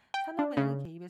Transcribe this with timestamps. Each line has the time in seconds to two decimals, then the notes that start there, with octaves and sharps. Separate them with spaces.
0.14 G5
0.39 D4
0.57 C#3